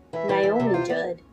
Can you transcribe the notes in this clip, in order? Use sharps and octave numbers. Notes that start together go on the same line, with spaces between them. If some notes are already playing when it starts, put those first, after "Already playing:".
E3 E5
E3 C5 D5
E3
E5
C3
D5
F4 C5
B3 D5